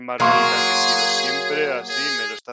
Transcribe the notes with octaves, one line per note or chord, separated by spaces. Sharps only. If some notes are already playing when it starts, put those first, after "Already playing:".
F#3 A#3 G#4 F5 C6 C#6
G#4